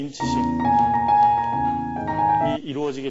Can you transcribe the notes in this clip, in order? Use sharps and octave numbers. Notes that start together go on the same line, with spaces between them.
E2 C#3 E3 A#5
A#5
A#2 G#5
G#5
A#5
A#2 G#5
A#5
A#5
E2 C#3 E3 G#5
G#2 D#3 G5
A#5
G#5
G5
B2 E5